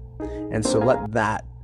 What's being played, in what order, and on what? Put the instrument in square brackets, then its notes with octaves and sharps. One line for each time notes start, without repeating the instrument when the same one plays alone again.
[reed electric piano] D#4 G#4
A#3 C4 D4 F4 C5
G#4 F5 G#5 A#5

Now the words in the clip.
And so let that